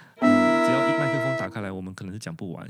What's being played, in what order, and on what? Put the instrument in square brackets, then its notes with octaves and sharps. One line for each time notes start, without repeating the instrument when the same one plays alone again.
[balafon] B3 D4 [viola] E4 A#4 [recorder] E5